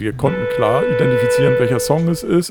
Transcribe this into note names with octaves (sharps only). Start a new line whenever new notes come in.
A4 B4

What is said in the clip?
wir konnten klar identifizieren, welcher Song es ist.